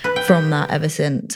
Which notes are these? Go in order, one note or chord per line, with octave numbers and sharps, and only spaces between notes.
B4
G5
G4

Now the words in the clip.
from that ever since.